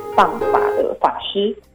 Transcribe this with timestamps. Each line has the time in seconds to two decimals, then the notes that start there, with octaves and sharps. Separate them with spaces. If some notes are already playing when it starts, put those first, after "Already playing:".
Already playing: G#4 A#4
0.12 A#4
0.41 G#4 C5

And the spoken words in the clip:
放法的法师，